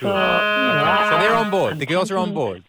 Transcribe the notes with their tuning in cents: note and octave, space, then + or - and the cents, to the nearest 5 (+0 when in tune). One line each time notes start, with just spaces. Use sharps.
G#3 +15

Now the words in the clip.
So, you know, okay. I- so they're I'm- on board. I'm the girls are on board.